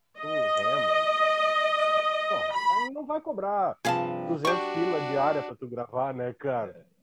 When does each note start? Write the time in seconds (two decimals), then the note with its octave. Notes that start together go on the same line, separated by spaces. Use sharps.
0.20 D#5
2.53 B5
3.85 G2 C3 F3 G#4 F5 A5
4.45 G3 D4 F#4 G4 C#6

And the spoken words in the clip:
Tinha um Hammond. Cara, tinha... Porra, o cara não vai cobrar 200 pila diária pra tu gravar, né, cara?